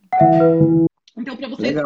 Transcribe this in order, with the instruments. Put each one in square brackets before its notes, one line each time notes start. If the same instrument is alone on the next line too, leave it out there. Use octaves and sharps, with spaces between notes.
[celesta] F#5
[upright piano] E3 [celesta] E5
[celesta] B4
[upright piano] E3